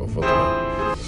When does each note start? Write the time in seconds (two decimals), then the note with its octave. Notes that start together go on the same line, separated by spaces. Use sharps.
0.22 F3 C4 E4 G#4 C5
0.79 G#4 C5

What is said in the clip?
of wat dan ook.